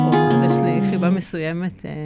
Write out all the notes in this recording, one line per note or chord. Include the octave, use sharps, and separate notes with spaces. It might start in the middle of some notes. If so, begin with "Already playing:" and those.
Already playing: D#3 B3 D#4
F4 G#4
C#3 A#3
F4